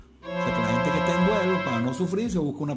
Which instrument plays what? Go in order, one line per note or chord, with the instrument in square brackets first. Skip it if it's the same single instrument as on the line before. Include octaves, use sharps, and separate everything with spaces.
[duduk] F3 [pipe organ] E4 C5 [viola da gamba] C#5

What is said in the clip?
O sea, que la gente que está en duelo, para no sufrir, se busca una